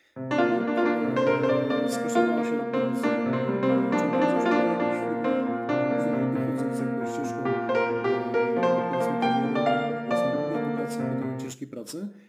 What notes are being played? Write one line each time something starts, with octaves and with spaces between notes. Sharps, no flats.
C3
D4
A#3 F4
A#3
D4
F4
A#3 D4
C3
C5
C3 A#4
C5
C3 D5
A#3 D5
A#3
A#3 F4
A#3
A#3
C4
A#3
A#3 D4
C3
C4
G3
C4
A#3
F3 D4
F3 C4
D4
A#3
F4
D4
F3
A#2 D4
A#3
A#3 C4
A#2
C3 D4
A#3
C3
C3
A#3
A#3
A#2
A#2
A#2 G4
A#2 C5
A#4
A#2
G4
A#3
A#3 A#4
F3
C5
F3
C5
A#3
A#3 G5
D3
D5
A#3 F5
A#3
F3 D5
D3
A#3
A#3
C3
C3